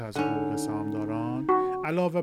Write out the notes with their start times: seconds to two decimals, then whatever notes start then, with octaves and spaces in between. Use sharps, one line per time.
0.15 D3 C#4 D#4
1.49 F#4 C#6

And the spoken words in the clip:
از حقوق سهامداران علاوه